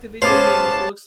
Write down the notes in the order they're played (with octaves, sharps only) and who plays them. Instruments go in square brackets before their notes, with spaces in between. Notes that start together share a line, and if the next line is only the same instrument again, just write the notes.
[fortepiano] G#3 B3 C#4 [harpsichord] C5 F5 [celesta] C#5 D6 [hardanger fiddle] A5